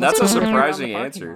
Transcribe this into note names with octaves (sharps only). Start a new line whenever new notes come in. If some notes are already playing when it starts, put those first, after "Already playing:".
A4
G3
A#3
A3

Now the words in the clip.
Let's That's a go rip it around the surprising answer.